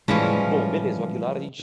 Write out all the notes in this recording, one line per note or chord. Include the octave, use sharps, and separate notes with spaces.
A2 C#3 E3 F3 G3 G#3 C#4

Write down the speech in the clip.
Bom, beleza, o Aguilar a gente.